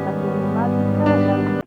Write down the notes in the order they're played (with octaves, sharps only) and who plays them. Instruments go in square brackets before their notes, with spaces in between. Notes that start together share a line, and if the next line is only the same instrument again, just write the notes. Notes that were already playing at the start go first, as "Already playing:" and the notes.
Already playing: [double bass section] G#2 D#3 G3 B3 [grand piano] C#4
[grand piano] D4